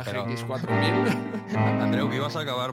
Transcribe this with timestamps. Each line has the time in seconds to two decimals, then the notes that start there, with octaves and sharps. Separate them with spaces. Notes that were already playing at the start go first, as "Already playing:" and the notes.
0.24 A#2
0.68 A2 G3 B3 D4 G4 A#4
1.53 A2 D#3 G#3 C4 D#4
1.97 A#2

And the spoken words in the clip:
ah, GX 4000. Andreu, que ibas a acabar